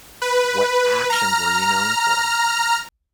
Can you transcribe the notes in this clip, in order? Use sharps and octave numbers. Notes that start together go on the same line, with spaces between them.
B4
A#5 F6